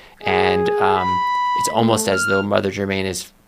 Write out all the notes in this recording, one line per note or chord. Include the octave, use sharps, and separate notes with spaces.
G#4
B5
A3
F6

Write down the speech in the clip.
and um, it's almost as though mother germaine is